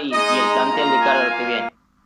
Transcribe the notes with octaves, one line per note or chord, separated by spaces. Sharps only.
G#3 D#4 D#5
A#5
A#3 F4 A#5
G#5
A#3 F4 F5